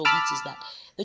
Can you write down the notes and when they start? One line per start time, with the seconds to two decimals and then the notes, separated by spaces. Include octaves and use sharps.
0.05 A5 B5 D6 E6 F6